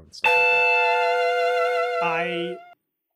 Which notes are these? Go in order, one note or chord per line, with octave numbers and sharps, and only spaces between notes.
B4 F5 A5